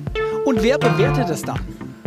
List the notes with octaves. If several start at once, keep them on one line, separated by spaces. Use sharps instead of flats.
A4
D#3 F3 F4
D3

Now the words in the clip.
Und wer bewertet es dann?